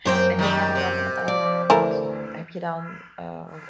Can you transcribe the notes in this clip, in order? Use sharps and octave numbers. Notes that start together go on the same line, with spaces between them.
F#2 A#3 C4 C5 G5
D#3 G3
C3
D5
D2 E3 A4 A#4